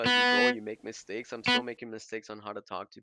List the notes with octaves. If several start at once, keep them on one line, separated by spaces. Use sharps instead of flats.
B3
B3